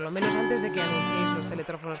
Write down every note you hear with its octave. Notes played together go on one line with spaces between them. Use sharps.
D3 G#3 C#4 F#4
A#2 F#3 D4